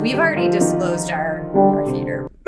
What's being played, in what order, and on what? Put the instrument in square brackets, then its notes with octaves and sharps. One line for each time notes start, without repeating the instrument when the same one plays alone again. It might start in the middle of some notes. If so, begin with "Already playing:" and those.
Already playing: [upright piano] D3 D#3 D4 D#4
G3 G4
F3 F4
D#3 D#4
[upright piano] D3 D4 [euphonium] G3
[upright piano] C3 C4